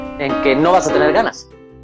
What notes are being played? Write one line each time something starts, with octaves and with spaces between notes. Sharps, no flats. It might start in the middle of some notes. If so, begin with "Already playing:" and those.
Already playing: C4 D4
C#4 D#4
C#4 D#4 F#4 A4 C5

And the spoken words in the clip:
en que no vas a tener ganas.